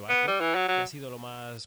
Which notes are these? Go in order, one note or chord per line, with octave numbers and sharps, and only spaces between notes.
B3
G3
E3
F#3
F#3